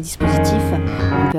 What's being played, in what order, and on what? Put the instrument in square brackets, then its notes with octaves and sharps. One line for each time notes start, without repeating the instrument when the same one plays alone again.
[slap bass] F2 [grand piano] D#3 G#3 C#4
[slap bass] G#2
F#2
[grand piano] C#3 F#3 C#4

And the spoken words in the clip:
dispositifs. On peut